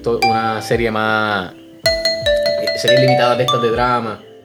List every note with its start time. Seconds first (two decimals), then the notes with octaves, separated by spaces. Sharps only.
0.22 G5
1.86 E5
2.05 E5
2.26 D5
2.46 E5
2.67 E5
2.88 D5
2.97 E5
3.08 F#5
3.48 D6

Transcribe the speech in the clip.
una serie más... eh, Series limitadas de estas de drama